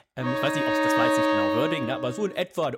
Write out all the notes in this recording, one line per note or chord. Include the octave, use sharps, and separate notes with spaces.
D#4 C#5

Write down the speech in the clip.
Ähm, ich weiß nicht, ob das war jetzt nicht genau Wording, ne? aber so in etwa.